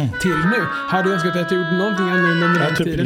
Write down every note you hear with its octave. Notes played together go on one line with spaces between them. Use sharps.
B4
A4
D#4
C#4
C#4
D#4
E4
F#4
C#5
B4
A4
B4